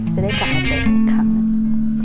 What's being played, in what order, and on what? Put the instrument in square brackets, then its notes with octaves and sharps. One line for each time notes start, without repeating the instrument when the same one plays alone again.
[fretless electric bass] F2 C3 E3
[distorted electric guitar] C4 G#4
[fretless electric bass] D1 C3 [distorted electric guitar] F#4
[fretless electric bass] A#1 F2 [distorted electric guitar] A#3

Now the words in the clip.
จะได้กลับมาเจอกันอีกครั้งนึง